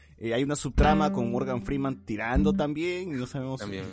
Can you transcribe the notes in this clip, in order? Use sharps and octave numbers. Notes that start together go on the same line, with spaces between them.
G#3
G3
G3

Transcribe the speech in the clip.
eh, hay una subtrama con Morgan Freeman tirando también, y no sabemos También.